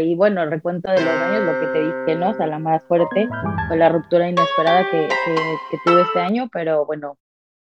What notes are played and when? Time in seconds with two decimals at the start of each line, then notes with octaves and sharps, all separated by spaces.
0.97 C3 C5
2.97 C#5 D#5 A#5 C6
3.11 B3 G#6
3.30 A2 E5 B5 F6 G6
3.42 G2 E3 G3 G#3 G#5 D6
3.57 D#2 A5 G#6
4.37 C#5
4.67 G4
5.10 C5 A#5 B5
5.37 B5 C6
5.87 A4 B5 E6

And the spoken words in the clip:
Y bueno, recuento de los daños, lo que te dije, ¿no? O sea, la más fuerte fue la ruptura inesperada que, que, que tuve este año, pero bueno,